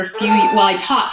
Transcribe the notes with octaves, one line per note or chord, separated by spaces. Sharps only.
A4
A#4
A5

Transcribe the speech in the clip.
a few. Well, I taught